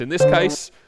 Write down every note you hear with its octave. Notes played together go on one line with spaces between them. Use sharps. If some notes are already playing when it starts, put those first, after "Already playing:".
D3 C5